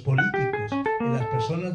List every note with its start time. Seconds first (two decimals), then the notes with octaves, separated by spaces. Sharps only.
0.18 F#5
0.34 G4
0.53 G#4
0.72 C#4
0.86 A4
1.00 A#3
1.20 A4